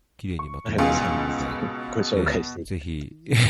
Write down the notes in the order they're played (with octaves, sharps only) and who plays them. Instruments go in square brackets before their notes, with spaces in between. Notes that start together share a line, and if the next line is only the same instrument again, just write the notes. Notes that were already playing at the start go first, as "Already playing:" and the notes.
[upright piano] C#6
[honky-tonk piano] C#2 [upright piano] B2 [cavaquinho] F4 G#4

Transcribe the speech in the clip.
綺麗にまとめられているので、ご紹介していき、ぜひ、